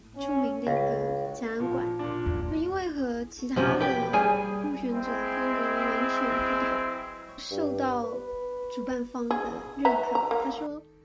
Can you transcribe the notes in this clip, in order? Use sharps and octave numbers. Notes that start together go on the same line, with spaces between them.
C#4
C#2
A#2 F3
A#2 D4
E2
F#2 C3 F3
G4 B4 G5
G3 G#4 G#5
G#3 C4 E4
G2
B4
G#4
B4 E5 A#5
A#5
A#3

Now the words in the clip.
出名的一个展览馆。那因为和其他的入选者的风格完全不同，受到主办方的认可。他说